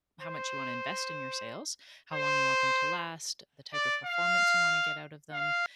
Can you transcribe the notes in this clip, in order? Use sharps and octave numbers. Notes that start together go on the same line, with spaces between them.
C5
C5
D5
F5
F5